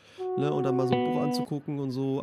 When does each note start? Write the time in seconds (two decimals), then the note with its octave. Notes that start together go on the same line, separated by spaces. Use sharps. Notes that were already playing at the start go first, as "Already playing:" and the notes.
0.20 F#4
0.93 B3